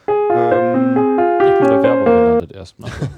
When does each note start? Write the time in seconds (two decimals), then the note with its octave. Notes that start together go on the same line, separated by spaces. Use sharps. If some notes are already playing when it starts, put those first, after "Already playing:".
0.08 G#4
0.30 F4
0.51 C5
0.74 C4
0.96 G#4
1.18 F4
1.40 G4
1.62 C#4
1.84 C5
2.06 A#3